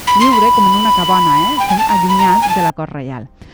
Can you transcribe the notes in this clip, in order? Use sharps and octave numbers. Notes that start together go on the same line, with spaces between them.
B5
C6
B5
G5
G#5
A5
A#5
B5
A#5
G#5
A5